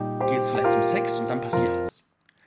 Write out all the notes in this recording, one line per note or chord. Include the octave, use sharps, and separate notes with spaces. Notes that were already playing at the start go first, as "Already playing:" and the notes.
Already playing: A#2 G3 D#4 G4
G4 C5
G4
F4 A#4
F2 F3 F4 A#4